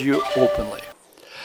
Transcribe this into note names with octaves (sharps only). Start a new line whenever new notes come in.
E5
D6
G5
D5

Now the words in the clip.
you openly.